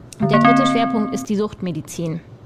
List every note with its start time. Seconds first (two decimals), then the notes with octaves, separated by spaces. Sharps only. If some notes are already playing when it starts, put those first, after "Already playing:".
0.22 D3
0.34 A#3
0.45 C4